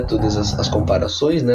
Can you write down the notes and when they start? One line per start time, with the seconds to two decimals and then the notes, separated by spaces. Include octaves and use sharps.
0.03 D#1
0.21 G2 C#3 F#3 G#3
0.44 C#2 F#2 B2
0.63 C2 F2 D3 B3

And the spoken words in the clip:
Todas as, as comparações, né?